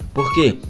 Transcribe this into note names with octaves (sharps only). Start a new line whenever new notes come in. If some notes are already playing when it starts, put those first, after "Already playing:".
C#6